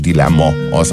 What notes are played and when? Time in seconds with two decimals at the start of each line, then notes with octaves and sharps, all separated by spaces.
0.13 D3 A#4
0.36 B3
0.59 F#3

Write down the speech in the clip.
dilemma az,